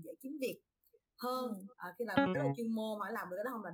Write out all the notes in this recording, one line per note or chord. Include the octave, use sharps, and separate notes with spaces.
C#4
F#3
C#3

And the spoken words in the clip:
dễ kiếm việc hơn ừ. à, khi là mình rất là chuyên môn mà làm được cái đó không là